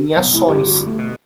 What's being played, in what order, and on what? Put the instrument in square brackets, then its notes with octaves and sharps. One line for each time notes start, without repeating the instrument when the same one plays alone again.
[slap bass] F1 B1
[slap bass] C2 C3 A3 [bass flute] E4
[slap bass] G1 F2 [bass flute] G4
[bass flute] F#4
A3
[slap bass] B2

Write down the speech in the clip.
em ações.